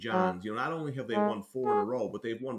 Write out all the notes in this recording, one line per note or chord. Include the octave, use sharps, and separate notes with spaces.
F#3
G#3
G#4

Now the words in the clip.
John's, you know, not only have they won four in a row, but they've won